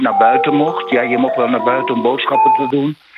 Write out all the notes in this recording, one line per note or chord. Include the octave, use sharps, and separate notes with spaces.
G5
A#4
F#4
D6
F5
F5
E5
F4
F#4
A4
A5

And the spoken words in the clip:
naar buiten mocht. Ja, je mocht wel naar buiten om boodschappen te doen.